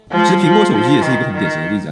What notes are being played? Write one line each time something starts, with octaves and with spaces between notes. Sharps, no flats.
F3
F3
F3
D#3
D#3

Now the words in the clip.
嗯其实苹果手机也是一个很典型的例子啊。